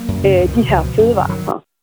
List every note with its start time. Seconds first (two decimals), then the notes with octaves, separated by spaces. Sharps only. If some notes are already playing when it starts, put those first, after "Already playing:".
Already playing: F#3 A#3
0.08 F#2
0.23 C#3
0.38 C#2 F3
0.48 D#3
0.53 B2
0.69 C#2 F3
0.84 B2
0.99 F#2
1.14 C#3
1.29 D#3 F#3